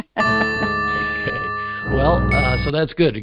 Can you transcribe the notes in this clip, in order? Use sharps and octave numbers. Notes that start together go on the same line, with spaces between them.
D2 A2 A3 D6 A6
G#2
B1 G#2
C#7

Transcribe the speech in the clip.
okay. Well, uh, so that's good.